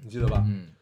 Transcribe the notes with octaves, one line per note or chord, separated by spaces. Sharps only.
B2
D#3
G#2